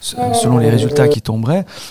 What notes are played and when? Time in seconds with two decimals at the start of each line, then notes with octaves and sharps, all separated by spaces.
0.17 B3
0.28 A#3
0.38 A3
0.48 D#3
0.58 D3
0.67 C3
0.78 D3
0.88 D3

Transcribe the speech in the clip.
selon les résultats qui tomberaient.